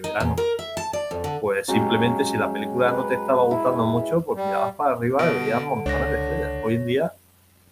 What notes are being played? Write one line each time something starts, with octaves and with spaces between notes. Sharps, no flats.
D#4
E2
A#4
E5
A5
D5
F2
D3
F#3 G#3 C#4 G4
B4
E4
G3
B2 D3 D7
C#2 D4 C#5 A#6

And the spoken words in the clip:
verano, pues simplemente si la película no te estaba gustando mucho, pues mirabas para arriba y veías montones de estrellas. Hoy en día,